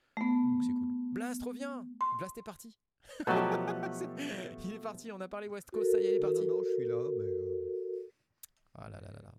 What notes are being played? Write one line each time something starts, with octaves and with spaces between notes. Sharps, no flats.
A3 B3
C6
B2 F3 F#3 A3 B3 G4 A5 A#5
F#4 A4 A#4